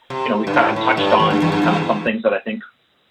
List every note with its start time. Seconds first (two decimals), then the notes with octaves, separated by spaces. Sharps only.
0.10 C3
0.47 G2
0.54 A2
0.76 A2
0.97 G2
1.20 E2
1.30 G2
1.42 E2
1.52 G2
1.63 E2